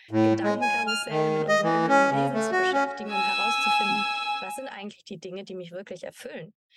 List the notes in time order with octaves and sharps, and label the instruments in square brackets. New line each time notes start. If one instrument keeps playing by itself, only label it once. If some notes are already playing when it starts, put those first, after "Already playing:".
[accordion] A2
G#3
G#5
F6
D#3
D#5
E3
C#4
C#3
A3
F#4
C#4
[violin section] G#5 E6